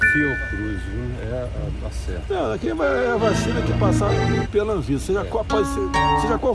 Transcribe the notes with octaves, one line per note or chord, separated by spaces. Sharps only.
F#6 A6 D7
G4
E2 A2 E4 E5 A#5 G6
F2 A#2 D#4
E2 A#2 G4 A4 G5 B6
C#4
D3 C#5 G5 A#5